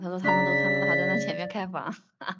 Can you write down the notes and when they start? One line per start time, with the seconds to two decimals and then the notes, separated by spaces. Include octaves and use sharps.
0.24 C#3 D4 D5 A#5 B6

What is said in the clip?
他说他们都看到他在那前面开房，